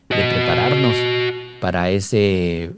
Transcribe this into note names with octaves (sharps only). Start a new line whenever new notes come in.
F#4 D#5